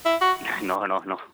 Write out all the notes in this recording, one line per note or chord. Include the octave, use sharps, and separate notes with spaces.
E4
F#4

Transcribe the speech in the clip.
No, no, no.